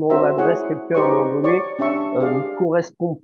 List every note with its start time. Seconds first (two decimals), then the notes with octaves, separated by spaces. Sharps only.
0.10 C#4 F#4 C5 E5 A#5
0.38 E4 G#4 C#5 F#5 G#5
0.95 D#4 G4 B4 C5 D5 C#6
1.44 C#5 D5 C#6
1.79 C#4 D4 G4 E5 C#6
2.20 G4 G#4 D5 F5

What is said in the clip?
dont on adresse quelqu'un à un moment donné euh, ne correspond